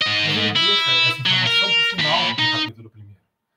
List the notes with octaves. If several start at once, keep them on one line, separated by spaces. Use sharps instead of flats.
G#2 D#5
E4
F#3
A#4
A#2 B5
D#4